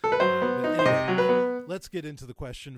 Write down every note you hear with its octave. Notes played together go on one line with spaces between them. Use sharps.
A4
B4
F#3 C5
B3
D#4
C5
C3 D#5
F#3
B4
B3